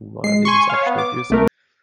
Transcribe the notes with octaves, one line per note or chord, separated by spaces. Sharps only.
G#3 C7
G#5 C6 C#6
C#5 F5
B3
D6
C2 A3 A#4